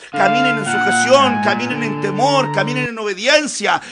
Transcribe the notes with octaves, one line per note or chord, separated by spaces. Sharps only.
D3 F5
A#2 F#5
G#2 G#5
A#2
D3
A#5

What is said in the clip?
Caminen en sujeción, caminen en temor, caminen en obediencia.